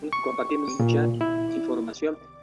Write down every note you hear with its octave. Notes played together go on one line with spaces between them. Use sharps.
C#6
A#2
E4